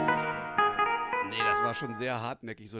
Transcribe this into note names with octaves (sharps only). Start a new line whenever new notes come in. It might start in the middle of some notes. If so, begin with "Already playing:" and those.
Already playing: D#3 A#3 D#4 F#4
B4
A#4
G#4
G#4
A#4
B4
G#4